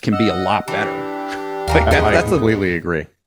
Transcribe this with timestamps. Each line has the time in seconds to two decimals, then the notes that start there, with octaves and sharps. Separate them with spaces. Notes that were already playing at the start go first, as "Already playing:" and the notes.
0.13 D#5 F#5 E6
0.68 E3 D4 G4
1.68 D#2 E3 A#4 F5
1.91 F2 G#3 B3 D#4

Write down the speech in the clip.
can be a lot better. like that's I that's completely agree.